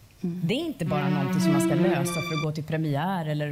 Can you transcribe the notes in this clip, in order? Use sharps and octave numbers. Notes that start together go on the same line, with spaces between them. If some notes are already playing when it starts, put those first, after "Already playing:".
F#3
E4
F3
D6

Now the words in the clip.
Det är inte bara någonting som man ska lösa för att gå till premiär eller